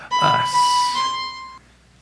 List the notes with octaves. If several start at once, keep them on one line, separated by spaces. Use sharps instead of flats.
B5
B5
C6